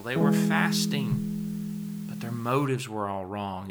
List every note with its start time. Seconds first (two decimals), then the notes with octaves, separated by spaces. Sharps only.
0.16 E3 G#3